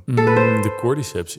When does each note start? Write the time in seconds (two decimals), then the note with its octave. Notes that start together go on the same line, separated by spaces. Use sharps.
0.17 A4
0.27 B4
0.36 C5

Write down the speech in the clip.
Mm, de Cordyceps.